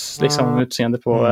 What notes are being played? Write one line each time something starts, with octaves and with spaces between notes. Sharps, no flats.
D3